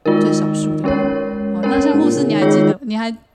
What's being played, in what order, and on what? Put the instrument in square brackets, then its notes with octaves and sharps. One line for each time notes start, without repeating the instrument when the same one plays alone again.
[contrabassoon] D#3 [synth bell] G#3 F4 A#4
[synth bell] G#3 C#4 A#4 C#5
C#4 A#4 C#5
[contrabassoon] G#2
A#2
C#3
D#3
[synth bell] G#3 F4 G#4 C#5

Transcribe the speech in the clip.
最少数的人。好，那像牧师，你还记得你还